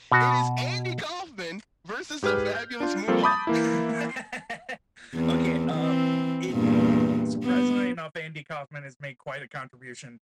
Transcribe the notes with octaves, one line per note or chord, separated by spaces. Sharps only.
B2 F#4
G#2 G4 G#4 B4 F6
G6
D4 F4
F3 G3 A#3 C4 F4 A4
A5 B5 D6 D#6 G6 A6
E3 A#3 E4
E2 C4
E3 C4
E2 G2 A#2
B3